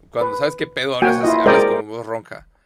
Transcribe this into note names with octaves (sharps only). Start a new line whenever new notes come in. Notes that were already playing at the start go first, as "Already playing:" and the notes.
B4
A#3 F#4 G5 G#5
E4 F4 D#5
G#3 A#4 C5 D5 D#5 G5